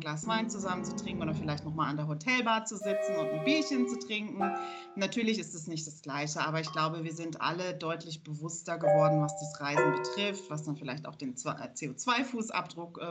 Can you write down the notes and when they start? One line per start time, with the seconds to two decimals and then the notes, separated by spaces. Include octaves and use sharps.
0.23 F3 G3 G#3 A#3
0.62 D2 F3 C#4
1.04 C2 F#2 D3
1.36 C2
2.81 G4 D#5 C#6
4.40 F4 F5 G5 G#5 D#6 E6
6.67 C#6
8.84 D5 D#5 G5
9.75 F#4 B4 D#5 A#5 B5